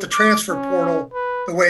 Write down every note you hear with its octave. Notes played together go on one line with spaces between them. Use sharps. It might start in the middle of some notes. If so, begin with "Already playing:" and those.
D6
C#4
B4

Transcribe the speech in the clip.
the transfer portal the way